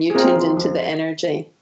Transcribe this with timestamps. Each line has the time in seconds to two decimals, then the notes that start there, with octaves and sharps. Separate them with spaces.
0.10 G#4
0.15 C4 F4 A#4
0.36 F3
0.57 F3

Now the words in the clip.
You tuned into the energy.